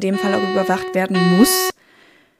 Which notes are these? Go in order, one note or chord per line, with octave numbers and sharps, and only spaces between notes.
F#4
F#4